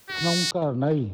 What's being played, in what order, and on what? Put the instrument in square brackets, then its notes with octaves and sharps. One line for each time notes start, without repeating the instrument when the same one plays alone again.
[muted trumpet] F#4